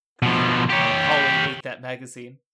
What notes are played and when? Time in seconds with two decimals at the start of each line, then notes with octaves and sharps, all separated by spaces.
0.23 B2 F3
0.69 G4 C#5